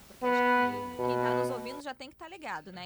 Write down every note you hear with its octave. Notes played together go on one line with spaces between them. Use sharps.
B3
B2